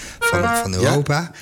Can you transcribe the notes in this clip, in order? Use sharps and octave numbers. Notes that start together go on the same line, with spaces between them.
A#4
F3
A#3